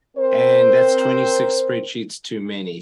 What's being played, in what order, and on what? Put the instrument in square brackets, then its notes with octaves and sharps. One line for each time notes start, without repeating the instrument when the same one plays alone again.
[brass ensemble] C4 A#4 C5